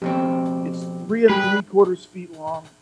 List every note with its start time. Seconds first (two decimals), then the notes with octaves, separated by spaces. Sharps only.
0.02 F2 B2 C4 G4
1.29 G3 G4 G#4 B4